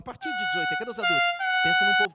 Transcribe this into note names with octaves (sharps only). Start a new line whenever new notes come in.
F#5
F5
F#5